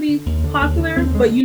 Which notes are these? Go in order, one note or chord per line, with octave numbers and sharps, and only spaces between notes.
D3
D#2
D3
D#2
D3
D#2 C4
D3 G#3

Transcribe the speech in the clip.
be popular, but you